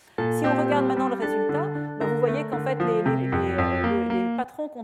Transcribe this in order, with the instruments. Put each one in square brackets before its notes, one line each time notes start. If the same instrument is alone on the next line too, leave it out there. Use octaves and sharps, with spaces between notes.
[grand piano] A#2 [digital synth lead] A4
[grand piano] C4 [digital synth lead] G4
[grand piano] G3
G3
[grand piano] D4 [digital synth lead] A4
[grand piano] D3
D4
[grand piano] D3 [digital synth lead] A#4
[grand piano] A3
D3
F3
C3
F2
F2
A#3
A#3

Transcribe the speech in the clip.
Si on regarde maintenant le résultat, bah, vous voyez qu'en fait, euh, les, patrons qu'on